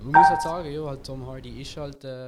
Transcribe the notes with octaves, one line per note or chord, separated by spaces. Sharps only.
G5 A#5 G6